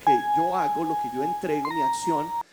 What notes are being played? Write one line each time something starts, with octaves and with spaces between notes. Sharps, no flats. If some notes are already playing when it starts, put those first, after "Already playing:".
G#5
C6
A#5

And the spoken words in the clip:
que yo hago, lo que yo entrego, mi acción,